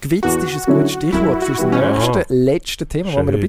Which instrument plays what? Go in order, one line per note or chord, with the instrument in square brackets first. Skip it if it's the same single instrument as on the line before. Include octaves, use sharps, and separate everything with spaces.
[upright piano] E2 [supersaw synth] F#4
[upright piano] D3 F#3 C#4 E4
[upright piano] F#2 [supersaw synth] E4
[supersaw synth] F#4
[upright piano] E3 G3
[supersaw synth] C#4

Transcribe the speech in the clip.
Gewitzt ist ein gutes Stichwort für das nächste, Ah, letzte Thema, das wir ein schön.